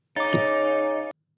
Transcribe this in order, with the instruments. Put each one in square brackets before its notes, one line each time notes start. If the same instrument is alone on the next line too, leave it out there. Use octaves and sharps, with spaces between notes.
[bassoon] C#3 [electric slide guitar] D#4 [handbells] D6 A6